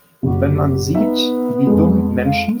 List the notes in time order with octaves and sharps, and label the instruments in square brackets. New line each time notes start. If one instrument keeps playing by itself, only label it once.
[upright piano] F#1 F#4 [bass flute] G4
[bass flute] B3 [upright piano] D#4 E5
[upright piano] F2 G#3
[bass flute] F5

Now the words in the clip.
wenn man sieht, wie dumm Menschen